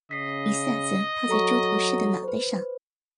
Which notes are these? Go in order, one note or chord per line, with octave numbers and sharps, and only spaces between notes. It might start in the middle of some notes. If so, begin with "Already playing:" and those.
C#3 D#5 B6 C7
F#3 A4 A#5 C#6
B4 C5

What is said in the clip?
一下子套在猪头似的脑袋上，